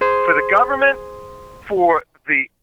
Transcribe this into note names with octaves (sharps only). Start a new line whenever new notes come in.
G#4 C5